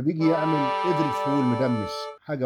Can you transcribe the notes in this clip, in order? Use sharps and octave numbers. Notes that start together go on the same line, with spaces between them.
G3 A4 D5